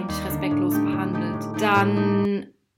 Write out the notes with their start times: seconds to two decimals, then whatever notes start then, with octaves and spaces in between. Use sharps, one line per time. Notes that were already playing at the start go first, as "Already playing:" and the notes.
Already playing: G3 A#3
0.08 D#2
0.28 D3 G3 A#3 D4
0.51 A2
0.71 A3 D#4 G4
0.93 A2
1.13 A3 D#4 G4
1.33 A2
1.54 A3 D#4 G4
1.76 A2
1.96 A3 D#4 G4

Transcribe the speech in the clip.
und dich respektlos behandelt, dann